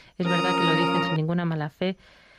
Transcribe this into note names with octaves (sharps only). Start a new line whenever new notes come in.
F3 C#4 A#4 A#5 D#6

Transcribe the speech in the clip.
es verdad que lo dicen sin ninguna mala fe,